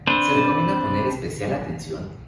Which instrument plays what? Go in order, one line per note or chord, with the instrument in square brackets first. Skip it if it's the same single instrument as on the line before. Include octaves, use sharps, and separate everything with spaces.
[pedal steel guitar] C4 D4 B4 C5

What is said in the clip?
se recomienda poner especial atención